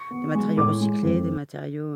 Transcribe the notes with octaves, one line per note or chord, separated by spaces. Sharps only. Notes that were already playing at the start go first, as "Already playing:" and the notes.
Already playing: C#6
B3
G#3
A2 D6
G#3
F2